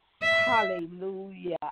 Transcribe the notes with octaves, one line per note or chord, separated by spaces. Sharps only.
E5